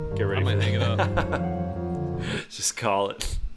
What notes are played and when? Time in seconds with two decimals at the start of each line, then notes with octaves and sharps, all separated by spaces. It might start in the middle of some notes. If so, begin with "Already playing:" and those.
Already playing: D#3 A#4
0.11 G2
0.20 B4
0.29 G2
0.47 D#3 C5
0.66 G3
0.84 G3
1.02 F2 C5
1.17 F2 C#5
1.30 F5
1.40 F3 F#5
1.58 F3
1.76 F2
1.94 D3
2.13 B2